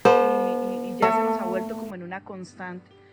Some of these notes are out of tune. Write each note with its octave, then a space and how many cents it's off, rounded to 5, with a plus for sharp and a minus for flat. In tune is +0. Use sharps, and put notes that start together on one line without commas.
B3 -40 A4 -30 C5 +0
A3 +15 A4 +30